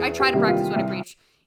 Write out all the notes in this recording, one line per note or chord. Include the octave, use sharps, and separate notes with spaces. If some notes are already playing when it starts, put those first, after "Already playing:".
Already playing: E2 G#4
G4
C3 D#3 G3 A#3
F4
C2